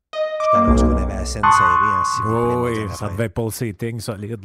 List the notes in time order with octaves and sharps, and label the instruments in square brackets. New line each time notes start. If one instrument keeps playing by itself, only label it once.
[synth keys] D#5
D6
A#3
B1
[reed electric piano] A5 C6 C#6 D#6 F#6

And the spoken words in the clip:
Je t'annonce qu'on avait la scène serrée en s'il Oui, ça devait pas setting solide.